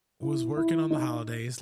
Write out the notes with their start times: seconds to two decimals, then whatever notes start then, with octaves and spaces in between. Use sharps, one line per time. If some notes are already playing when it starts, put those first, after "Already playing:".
0.22 E4
0.57 E4
0.90 D#4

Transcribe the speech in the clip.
was working on the holidays